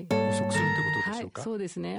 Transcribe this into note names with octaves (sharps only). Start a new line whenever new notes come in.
G#2 G3 A#3 A4 C#5
G1 D#3 A4 A#4 A#5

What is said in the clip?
遅くするってことでしょうか、はい、そうですね。